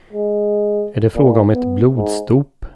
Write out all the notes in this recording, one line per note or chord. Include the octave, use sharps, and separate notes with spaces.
G#3
A#2
B3
G#2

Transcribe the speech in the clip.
Är det fråga om ett blodsdop,